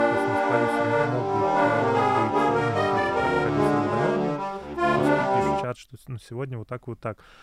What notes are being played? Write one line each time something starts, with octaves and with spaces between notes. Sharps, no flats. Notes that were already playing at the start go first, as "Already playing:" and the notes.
Already playing: A#2 D4
G3
A#3
A#2
A#3
D3
G3
D#2
A#3 D4
C3
G3 G#4
D2
A#3 G#4
D3 A#4
G3 D#5
F2 D5
D2 A#4
D3
G#3
D2
A#3
D3
G3
D2
D2 F4
C3
D4
G3
D2